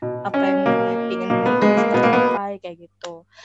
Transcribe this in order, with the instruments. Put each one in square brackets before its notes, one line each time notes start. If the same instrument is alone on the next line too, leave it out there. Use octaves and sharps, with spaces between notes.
[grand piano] B2
C#4
B2 A#3
B2 A#3
B3
G#3
A#3
B2 B3
A#3
B3